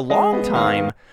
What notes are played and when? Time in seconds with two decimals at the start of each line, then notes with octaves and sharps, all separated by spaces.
0.10 G#3 D#5
0.32 B3
0.55 D#3 F5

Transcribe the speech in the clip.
long time